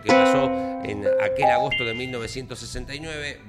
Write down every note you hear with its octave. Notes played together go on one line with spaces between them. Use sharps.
C4 B4 F5 C#7
C5
D#5 G5 G#5
C7 F7 G7